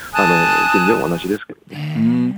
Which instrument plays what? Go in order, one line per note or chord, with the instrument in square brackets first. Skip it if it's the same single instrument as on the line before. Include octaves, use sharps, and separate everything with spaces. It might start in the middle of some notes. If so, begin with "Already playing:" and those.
[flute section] G#5 A5 D#6 F#6